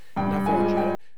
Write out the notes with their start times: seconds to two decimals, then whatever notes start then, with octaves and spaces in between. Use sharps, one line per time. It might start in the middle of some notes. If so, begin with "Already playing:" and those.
0.16 G2 G5
0.46 F3 G#3 G#5
0.77 G5